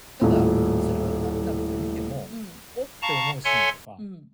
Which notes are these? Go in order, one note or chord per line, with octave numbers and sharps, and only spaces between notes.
D#1 A2
F5 A5 A#5 C#6
A4 C#5 E5 F#5 G#5 C6